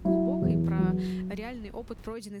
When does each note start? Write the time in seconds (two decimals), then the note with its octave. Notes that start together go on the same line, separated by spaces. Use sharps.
0.05 F#3 E4
0.42 E2
0.78 F#3